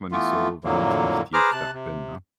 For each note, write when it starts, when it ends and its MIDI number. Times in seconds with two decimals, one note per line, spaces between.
0.12 0.48 52
0.12 0.48 57
0.12 0.48 59
0.12 0.48 65
0.64 1.21 41
0.64 1.21 45
0.64 1.21 50
0.64 1.21 54
0.64 1.21 58
1.34 1.50 68
1.34 1.50 71
1.34 1.50 72
1.34 1.50 82
1.34 1.50 86
1.34 1.50 89
1.52 1.71 48
1.52 1.71 81
1.52 1.71 90
1.74 2.15 48